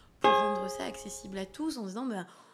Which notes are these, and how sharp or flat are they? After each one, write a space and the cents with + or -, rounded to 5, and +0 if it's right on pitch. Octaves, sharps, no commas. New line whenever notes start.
G#4 -5 C5 +45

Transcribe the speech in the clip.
pour rendre ça accessible à tous en disant, ben,